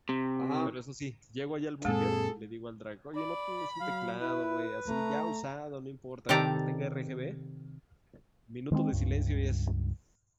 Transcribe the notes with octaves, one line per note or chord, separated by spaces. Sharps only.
C3
F#2 A#2 G#3 C4 G#4 A4
D5 B5
F#3 F5
E4 B4
A3 A#5
C3 D#3 G4 A4 D5 A#5
D#3 G#3 B3 C4
C#2 G2